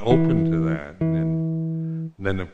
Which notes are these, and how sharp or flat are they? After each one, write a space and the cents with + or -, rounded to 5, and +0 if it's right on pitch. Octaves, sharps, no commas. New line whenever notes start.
E3 -15
E3 -30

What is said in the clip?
open to that then then of